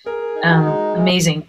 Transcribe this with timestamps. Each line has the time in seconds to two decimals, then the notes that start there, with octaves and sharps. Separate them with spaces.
0.05 G#4 A#4
0.36 D#4
0.51 F#4
0.65 G#3
0.95 E3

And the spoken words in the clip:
um, amazing.